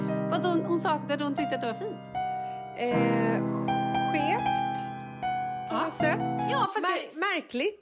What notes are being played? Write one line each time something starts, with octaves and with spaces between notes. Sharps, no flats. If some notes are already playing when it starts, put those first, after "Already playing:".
Already playing: C3 D#3 G3
D#5
F5
F#5
C3 E3 G#3
G5
G5
G#5
G#5
G5
F#5
C3 E3 A3 F5
F#5
G#5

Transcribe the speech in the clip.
För att hon, hon saknade hon tyckte att det var fint. Eh, skevt, på Ja. något sätt. Ja, Mär- jag- Märkligt.